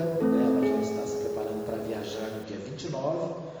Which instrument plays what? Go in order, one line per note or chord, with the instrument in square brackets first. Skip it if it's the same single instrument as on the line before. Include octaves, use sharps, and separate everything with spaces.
[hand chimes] A3 C4 A4
G#4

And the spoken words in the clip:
Né? Ela já está se preparando para viajar no dia 29.